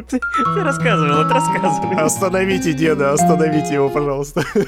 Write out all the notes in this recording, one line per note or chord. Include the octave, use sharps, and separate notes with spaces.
F6
E6
E3 C#6
F6
E3
E6
E6
C#4 C#6
A#5
G3 A#5
G#5
A#2
A#2
C4
G3
F3 F5
G#4
F4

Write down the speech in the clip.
Ты, ты рассказывал, это рассказывай. Остановите деда, остановите его, пожалуйста.